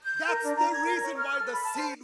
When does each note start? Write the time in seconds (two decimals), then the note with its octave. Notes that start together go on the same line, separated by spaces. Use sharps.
0.03 G6
0.28 A#4
0.43 D4
0.56 A#5
0.71 G#6
0.86 A#4
1.02 C#5
1.17 F6
1.37 A4
1.52 B5
1.63 A5
1.76 C5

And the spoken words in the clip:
That's the reason why the seed